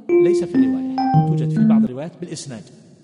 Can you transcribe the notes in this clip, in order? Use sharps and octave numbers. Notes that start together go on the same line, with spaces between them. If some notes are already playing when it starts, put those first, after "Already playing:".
F4
C4
G5
D#3
A3